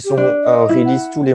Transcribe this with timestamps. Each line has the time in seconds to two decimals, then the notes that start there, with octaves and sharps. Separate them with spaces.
0.05 G4
0.17 D4
0.43 D#5
0.69 E4
0.85 F#5